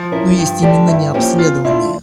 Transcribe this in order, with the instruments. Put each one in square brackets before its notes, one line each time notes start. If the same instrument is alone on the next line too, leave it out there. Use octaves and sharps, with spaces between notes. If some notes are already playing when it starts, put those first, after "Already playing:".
Already playing: [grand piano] F3
[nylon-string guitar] C#4 E4 A#4
G2
D3 A3 D4 G4
[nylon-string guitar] G2 [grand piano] E4
[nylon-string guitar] F3 A#3 C#4 G4
[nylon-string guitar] E2 [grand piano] F4
[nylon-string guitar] D3 A3 D4 F4 [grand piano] E4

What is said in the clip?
но есть именно необследованные.